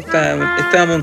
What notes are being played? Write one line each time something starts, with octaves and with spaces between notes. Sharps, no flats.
E4
F4